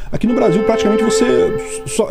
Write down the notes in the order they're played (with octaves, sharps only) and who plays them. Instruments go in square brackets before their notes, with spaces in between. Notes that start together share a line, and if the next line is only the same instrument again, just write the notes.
[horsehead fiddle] C4 A4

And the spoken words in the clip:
Aqui no Brasil, praticamente, você. Só,